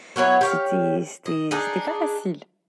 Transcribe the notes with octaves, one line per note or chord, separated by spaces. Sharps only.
F#3 B3 E4 C#5
G4 C#5 F5
D#5
D4 D#4 G#4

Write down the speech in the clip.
c'était, c'était, c'était pas facile.